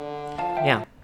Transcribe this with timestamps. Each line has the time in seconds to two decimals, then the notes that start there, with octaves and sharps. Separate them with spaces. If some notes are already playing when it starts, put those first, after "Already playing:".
Already playing: D3
0.38 F3 F5 A5
0.57 E5 G5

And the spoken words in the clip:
Yeah,